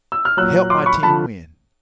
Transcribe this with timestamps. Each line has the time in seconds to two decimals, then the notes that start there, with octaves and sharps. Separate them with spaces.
0.12 E6
0.25 F6
0.37 A#2 F#3 E6 F#6
0.70 C6 D6
0.86 B5 C#6
1.03 D3 F3 A5 B5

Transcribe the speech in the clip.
help my team win.